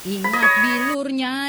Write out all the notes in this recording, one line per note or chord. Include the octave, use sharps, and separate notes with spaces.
B5
D#5
C#5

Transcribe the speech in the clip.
ingat bilurnya